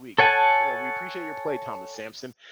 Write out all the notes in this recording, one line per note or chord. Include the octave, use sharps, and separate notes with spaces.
A4 C#5 F#5 G#5 A5